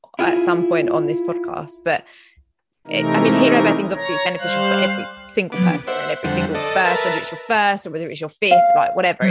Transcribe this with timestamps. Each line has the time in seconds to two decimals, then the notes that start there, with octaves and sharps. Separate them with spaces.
0.19 E4 F4 G#4
2.87 C3 E3 A3 D#4 A#4
3.94 C#5 A#5
4.39 G3 C5 F5 F#6
5.52 B3 D6
5.87 C5 E5 F#5
6.24 F2 D3 G3 C5 F#5
6.55 A4 D5 D#5
6.84 A#4 B4 E5 A5
8.51 F5